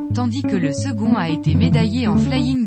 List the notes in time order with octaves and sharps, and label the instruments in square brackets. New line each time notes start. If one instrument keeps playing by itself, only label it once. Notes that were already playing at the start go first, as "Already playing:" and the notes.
Already playing: [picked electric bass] D4
G#2
C#4
B3
C#4
G#2
A3
B3
D4
F#2 D3
B3
E3
D3
E3
G#3
E2 D3 A3
C#4
D4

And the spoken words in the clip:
tandis que le second a été médaillé en Flying